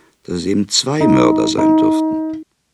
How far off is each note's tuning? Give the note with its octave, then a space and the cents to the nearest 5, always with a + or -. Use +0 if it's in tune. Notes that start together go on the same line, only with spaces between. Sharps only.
D#4 +20
D#4 +25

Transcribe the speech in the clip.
dass es eben zwei Mörder sein dürften.